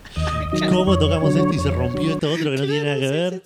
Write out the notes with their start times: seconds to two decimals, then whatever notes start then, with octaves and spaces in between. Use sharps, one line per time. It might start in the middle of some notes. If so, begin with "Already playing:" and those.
0.16 D#2 D#5
0.52 D#3 F#3 D#5
0.87 F2 C#5
1.22 D3 F#3
1.57 F2 C#5
1.94 D3 F#3